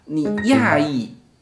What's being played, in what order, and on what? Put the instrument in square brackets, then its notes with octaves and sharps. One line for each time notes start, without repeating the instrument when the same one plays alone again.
[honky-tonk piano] G#3
A#6
A2
E5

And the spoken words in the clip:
你亚裔